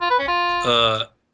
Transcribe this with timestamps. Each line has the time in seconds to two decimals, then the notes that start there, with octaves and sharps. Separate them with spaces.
0.01 F4
0.10 B4
0.19 C#4
0.28 F4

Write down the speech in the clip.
Uh,